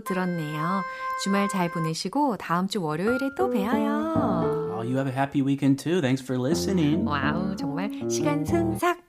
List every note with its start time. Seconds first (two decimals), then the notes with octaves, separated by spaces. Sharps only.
0.06 C5 C6
3.07 F6
3.40 B3
3.72 A3
4.15 A#1
4.42 A4
6.52 F2
6.92 F#1
7.23 D2
7.59 C#4
8.01 A#2
8.20 D#3
8.48 D#1